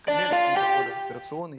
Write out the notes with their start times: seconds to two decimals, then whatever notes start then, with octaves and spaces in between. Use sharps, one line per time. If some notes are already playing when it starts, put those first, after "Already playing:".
0.08 D4 D5
0.32 F4 F5
0.57 G4 G5